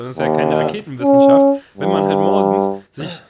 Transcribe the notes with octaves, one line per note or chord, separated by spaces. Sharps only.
D#2
C#4
G2